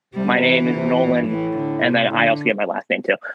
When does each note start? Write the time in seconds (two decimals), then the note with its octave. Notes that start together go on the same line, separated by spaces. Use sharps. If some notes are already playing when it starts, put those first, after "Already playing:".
0.14 C3 G3
0.22 D3
0.29 C3
0.43 E3
0.61 D3
0.71 C3
0.95 A2
1.00 A#2
1.14 G2
1.28 A2 E3
1.57 D3
1.86 C3
2.04 A2
2.14 A#2 D3
2.29 A2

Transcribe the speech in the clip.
my name is Nolan. And then I also get my last name too.